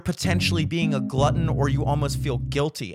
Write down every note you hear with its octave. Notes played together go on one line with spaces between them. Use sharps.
G1 F#2
G#3 C4
C2 A#2 D3